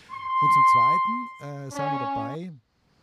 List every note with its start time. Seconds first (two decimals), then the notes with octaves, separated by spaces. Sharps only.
0.11 C6
1.72 C#4